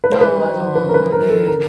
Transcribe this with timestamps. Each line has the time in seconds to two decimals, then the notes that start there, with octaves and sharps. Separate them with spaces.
0.04 B4
0.12 C5
0.21 B4
0.75 B4
0.89 A#4
0.94 B4
1.12 A#4
1.30 A4
1.48 A#4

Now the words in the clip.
결과적으로. 아, 네, 네.